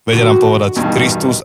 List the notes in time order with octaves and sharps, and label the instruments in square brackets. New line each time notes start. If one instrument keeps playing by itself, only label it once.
[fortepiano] D3 D#3 [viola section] F#4
[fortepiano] E2 G2 B2 [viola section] D#3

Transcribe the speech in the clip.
Vedia nám povedať Kristus